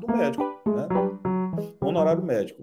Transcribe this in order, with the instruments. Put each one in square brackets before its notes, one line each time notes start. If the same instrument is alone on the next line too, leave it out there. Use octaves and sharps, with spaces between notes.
[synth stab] A3 [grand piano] A#3
[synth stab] D4 G4 B4
[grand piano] G#3 [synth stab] A3
[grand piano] F#3
[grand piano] G3 [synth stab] D4 G4 B4
[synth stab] C#3 [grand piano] F#3
[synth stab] E3 G#3
[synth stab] C#3 [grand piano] G3
[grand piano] F#3
[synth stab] E3